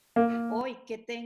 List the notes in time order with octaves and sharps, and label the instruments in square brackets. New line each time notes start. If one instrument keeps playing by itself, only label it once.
[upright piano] A#3